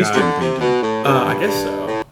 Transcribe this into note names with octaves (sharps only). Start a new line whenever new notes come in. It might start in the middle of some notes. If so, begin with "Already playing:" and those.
C3
D3
C3
B2
A2
G2
G2
A2